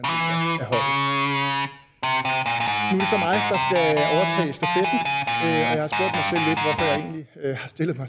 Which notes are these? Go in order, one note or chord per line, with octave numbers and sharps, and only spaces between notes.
C#3
E3
C#3
C3
C3
A#2
A#2
G#2
G2
G#2
C3
C#3
E3
F3
E3
C#3
A#2
G#2
G2
G#2
G#2
G2